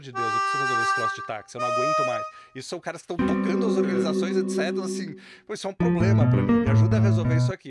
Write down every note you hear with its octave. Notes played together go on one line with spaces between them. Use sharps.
G4
D#5
G3 B3 C4 F#4
F3
A2
B2
G2
A#3
A2
A2
B2